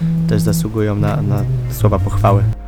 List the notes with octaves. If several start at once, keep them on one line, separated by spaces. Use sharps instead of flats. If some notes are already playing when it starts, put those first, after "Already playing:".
Already playing: E3
D3
D3
C3
B2
C3
B2
A2
F2
G2
G2
A2